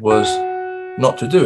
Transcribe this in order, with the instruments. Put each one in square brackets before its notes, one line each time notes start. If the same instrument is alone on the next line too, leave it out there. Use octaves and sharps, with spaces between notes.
[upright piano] F#4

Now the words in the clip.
was not to do